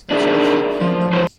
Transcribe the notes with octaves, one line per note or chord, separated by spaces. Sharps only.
D4 D#4 G#4 A#4 E5
F3
E3 E4 C5 C#5